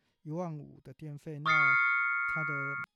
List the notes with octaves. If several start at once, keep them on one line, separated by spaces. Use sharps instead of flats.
C#6 D#6 F6 A6 C7 C#7